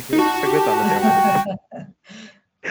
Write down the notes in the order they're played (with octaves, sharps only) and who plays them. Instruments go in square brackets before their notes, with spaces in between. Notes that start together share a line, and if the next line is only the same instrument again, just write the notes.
[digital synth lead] D#4
[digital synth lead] F#4 [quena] A5
[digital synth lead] G4
F#4
[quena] G5